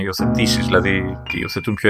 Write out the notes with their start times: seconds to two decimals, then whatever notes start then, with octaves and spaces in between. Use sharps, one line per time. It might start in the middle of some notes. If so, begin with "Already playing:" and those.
0.19 D2 B2
1.26 D7 F7